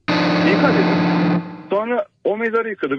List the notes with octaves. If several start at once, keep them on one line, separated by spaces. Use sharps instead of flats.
F3 D4 D#4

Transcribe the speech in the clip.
Yıka dedim. Sonra o mezarı yıkadı.